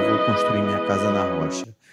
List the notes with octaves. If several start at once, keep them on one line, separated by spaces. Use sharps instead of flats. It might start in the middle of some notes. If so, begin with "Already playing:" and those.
Already playing: D#3 F#3 C#4 E4 B4 D#5
E3 G#3 B3
B4 D#5
F#3 C#4 E4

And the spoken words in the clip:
vou construir minha casa na rocha.